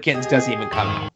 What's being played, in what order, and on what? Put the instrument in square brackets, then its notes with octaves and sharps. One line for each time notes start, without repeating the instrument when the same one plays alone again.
[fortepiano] G4 D#5 [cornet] G#4
[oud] F2 G#2 [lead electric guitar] D#3 [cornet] E5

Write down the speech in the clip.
kittens doesn't even come out.